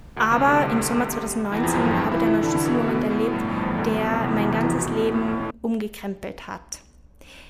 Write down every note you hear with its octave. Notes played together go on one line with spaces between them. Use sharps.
D2 D3
C2 C3
D2 D3
E2 E3
F2 F3
G2 G3
F2 F3
C3 C4
E3 E4
E3 E4
D3 D4
B2 B3
B2 B3
A2 A3
G2 G3
F2 F3
E2 E3
D2 D3
B1 B2
C2 C3
E2 E3
E2 E3
E2 E3
F2 F3
B2
A2
A2
A2
A2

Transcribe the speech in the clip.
aber im Sommer 2019 habe ich dann einen Schlüsselmoment erlebt, der mein ganzes Leben umgekrempelt hat.